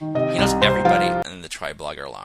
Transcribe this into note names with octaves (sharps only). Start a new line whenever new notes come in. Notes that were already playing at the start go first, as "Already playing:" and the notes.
Already playing: D#3
C3 D#5
C2
C2 C5
F3 F4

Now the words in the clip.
he knows everybody in the tri blogger